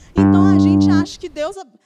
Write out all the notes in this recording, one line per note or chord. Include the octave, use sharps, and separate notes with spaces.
G2